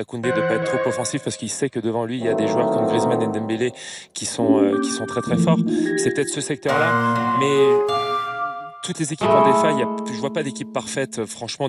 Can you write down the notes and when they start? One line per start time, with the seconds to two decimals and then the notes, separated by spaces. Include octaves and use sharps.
0.24 E3 C5 F#5
0.62 C5 C#5 D#5
2.20 D#3 E3 F#3 A3 A#3 C4
4.40 A#3 C#4 D4 G4
4.73 D6 G6
5.27 E3 F3 A3 A#3
5.66 D#4 F4
5.85 G4 G#6 A#6
6.69 A#2 A#3 F#5 C6
7.15 F#3
7.50 G#4
7.88 F5 D6
9.21 G#3 A3 E4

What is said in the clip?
à Koundé de pas être trop offensif parce qu'il sait que devant lui, il y a des joueurs comme Griezmann et Dembélé qui sont euh, qui sont très très forts. C'est peut-être ce secteur-là, mais toutes les équipes ont des failles. Je vois pas d'équipe parfaite, euh, franchement,